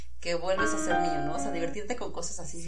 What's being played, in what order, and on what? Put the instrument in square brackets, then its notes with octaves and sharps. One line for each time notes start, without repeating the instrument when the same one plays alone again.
[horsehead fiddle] D#4 E4 [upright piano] C#6 F6 G6
[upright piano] F4 G5 G6
[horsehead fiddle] C#4 [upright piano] F5